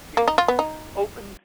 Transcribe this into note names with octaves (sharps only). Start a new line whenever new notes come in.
A#3
D#4
F4
B3
D#4